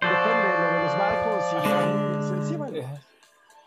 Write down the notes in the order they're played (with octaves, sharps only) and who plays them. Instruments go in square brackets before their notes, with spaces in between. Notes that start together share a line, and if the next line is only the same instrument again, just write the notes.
[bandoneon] F3 D5 [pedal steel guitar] F#4 A4 C5
[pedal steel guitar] D3 G#3 D4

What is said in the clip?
Depende, lo de los barcos y los indios. Sí, bueno.